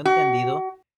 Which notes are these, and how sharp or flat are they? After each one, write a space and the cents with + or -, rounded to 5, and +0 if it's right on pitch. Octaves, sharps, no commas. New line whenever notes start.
F#4 +35